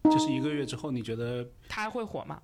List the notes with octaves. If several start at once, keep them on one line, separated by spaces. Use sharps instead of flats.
D#4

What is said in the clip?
就是一个月之后，你觉得它还会火吗？